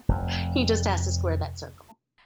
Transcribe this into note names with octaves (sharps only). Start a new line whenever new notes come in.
F1 F2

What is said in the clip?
he just has to square that circle.